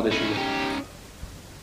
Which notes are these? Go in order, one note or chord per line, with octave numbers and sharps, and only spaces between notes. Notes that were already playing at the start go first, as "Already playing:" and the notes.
C#4 D#4 E4
G4